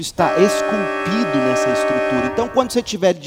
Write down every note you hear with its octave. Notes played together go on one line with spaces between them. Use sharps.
D4 D#4 G4 C#5 D#5 E5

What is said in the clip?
está esculpido nessa estrutura. Então, quando você estiver